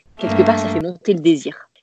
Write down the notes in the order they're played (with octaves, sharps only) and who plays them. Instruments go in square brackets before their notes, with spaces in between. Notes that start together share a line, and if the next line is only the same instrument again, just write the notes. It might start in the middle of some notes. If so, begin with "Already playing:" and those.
[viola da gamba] G2 A#3 [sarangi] A3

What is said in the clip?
Quelque part, ça fait monter le désir.